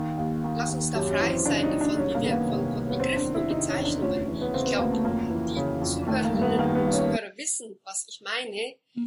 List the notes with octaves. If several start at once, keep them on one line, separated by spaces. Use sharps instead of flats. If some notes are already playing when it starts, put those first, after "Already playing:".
Already playing: D#2 D#3
D#2
D#3
D#2
F#2 G4
C#4
E3
C4
C#3 D4
D#4
F#2
D4
C2 C#4
A#3
D#3 B3
A#3
C3
C2
B3
E2 C4
D4
D#3
E4
C3 D#4
C#4
E2
D4
D2 C#4
E3
B3
C#3 C4
B3
D2 A#3
A3
F2 A#3
E3
C#3
F2
D#3 A3
A#3
G2
B3
D#3 A#3
B3
G2
C#4